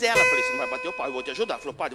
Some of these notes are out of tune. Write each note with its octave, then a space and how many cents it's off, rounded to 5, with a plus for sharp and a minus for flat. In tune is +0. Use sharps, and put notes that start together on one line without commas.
B4 +40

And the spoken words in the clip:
dela. Falei, você não vai bater o pau, eu vou te ajudar. Falou, padre,